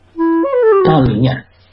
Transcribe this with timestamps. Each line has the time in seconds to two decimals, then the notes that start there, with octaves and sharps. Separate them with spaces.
0.17 E4
0.44 C#5
0.53 B4
0.63 A4
0.72 G4
0.81 F#4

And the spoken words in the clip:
到了零年，